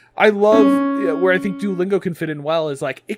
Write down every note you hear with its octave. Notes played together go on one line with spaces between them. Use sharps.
C#4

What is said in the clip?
I love you know, where I think Duolingo can fit in well is like it